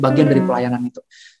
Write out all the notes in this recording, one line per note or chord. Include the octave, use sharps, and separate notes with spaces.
D4
C4
D#4
F#3